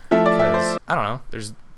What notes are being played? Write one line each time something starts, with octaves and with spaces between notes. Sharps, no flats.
F3 A3 E4 E5
D5
E5
C5